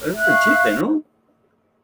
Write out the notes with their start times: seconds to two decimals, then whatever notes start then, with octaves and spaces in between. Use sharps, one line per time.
0.12 E5
0.17 F#6
0.22 F5
0.27 C#6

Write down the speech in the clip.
Ese es el chiste, ¿no?